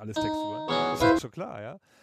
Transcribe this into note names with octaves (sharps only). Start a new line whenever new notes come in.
D#4
E3 B3 C#4 F#4 G#4 C#6
E4 B4 C5 F5